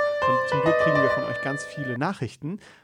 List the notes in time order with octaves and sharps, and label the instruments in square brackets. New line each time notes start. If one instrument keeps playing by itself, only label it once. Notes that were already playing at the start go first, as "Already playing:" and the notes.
Already playing: [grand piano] D5
C5
B4
D#5
D5
D5
D5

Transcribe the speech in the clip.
Und zum Glück kriegen wir von euch ganz viele Nachrichten.